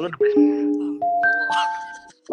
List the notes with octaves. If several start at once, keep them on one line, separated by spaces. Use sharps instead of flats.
G#4
D4
F5
G6
A5